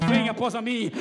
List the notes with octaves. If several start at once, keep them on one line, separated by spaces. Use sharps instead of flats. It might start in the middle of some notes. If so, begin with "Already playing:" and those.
E3
A#3
A3